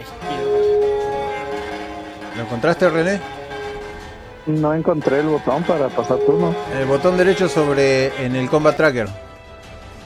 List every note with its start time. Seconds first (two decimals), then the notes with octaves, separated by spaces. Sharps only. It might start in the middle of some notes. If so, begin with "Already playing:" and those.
0.01 C4
0.11 A#3
0.21 F3 G#3
0.81 A#3 C#4
1.12 A#3 C#4
1.26 G#3 C4
1.36 D#3
1.41 C#3
1.51 G2
1.61 G#2
1.71 G2
2.21 G2
2.31 G#2
2.76 C#3
2.84 C3
2.92 A#2
3.09 A#2
3.21 C3
3.35 C#3
3.50 C3
3.81 G#2
5.01 G#2
5.51 G2
5.61 G#2
5.75 A#2
5.90 F3 G#3
6.20 A#3
6.31 G#3
6.39 G3 A#3
6.50 F3 G#3
6.65 D#3 G3
6.81 D#3 G3
6.95 C#3 F3
7.10 A#3 C#4
7.25 G#3 C4
7.40 A#3 C#4
7.56 C4 D#4
7.70 C4 D#4
7.93 C4
8.00 A#3 C#4
8.10 G#3 C4
8.30 D#3 G3
8.60 C#3 F3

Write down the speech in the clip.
izquierda, creo. ¿Lo encontraste, René? No encontré el botón para pasar turno. El botón derecho sobre en el Combat Tracker.